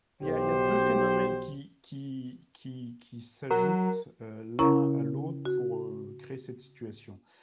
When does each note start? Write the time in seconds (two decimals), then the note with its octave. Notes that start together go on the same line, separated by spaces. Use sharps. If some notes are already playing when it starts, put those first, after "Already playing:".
0.22 B1 G4 C5
3.50 F#3 A#4
4.59 C#3 C#4 E4 A#4 A#5 C#6
5.45 F#4